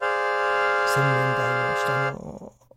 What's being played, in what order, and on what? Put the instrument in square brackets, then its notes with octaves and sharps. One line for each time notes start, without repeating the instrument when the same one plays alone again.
[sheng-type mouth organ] G#4 C5 D5 F5 C6 F6